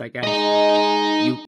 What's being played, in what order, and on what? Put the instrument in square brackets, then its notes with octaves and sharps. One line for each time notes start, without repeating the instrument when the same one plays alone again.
[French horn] G#3 [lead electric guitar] D#4 D#5